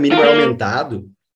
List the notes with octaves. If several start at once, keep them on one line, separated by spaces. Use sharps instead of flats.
F4
A#4
A#3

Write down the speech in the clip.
mínimo era aumentado,